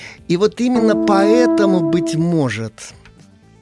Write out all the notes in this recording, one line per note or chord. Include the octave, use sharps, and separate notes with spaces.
A3 E4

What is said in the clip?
И вот именно поэтому, быть может,